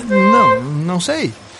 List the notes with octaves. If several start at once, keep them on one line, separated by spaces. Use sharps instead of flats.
C5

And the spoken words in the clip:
Não, não sei.